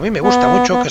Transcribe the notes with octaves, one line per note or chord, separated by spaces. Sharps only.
B3
B3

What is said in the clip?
mí me gusta mucho que